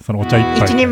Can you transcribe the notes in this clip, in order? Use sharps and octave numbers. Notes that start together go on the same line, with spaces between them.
E2 B2 B3 E4 F#4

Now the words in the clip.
そのお茶一杯。一人。